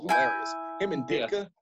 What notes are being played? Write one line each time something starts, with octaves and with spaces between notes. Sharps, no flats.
E4 G#5 G6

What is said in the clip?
hilarious him and Yeah. Ditka